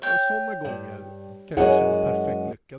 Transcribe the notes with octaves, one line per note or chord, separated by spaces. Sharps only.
C#5 G5
G2
F#2 G#3 E4 F#4 G#4 F#5